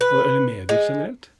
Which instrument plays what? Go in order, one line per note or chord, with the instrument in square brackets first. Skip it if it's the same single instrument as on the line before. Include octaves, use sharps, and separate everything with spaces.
[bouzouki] B4
G#3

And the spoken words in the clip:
og, eller medier generelt.